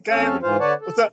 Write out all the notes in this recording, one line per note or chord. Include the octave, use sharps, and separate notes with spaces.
F2 C#4 A4 F5
G#2 E3 F4 C5 F5
D3 B4 C#5 D5 F#5 A5
A4